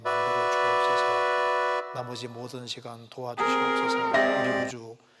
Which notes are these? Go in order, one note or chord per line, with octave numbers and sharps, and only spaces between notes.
F#4 B4 D5 E5
C4 G#4 A#4
G#3 C4 G4 D5 E5 A#6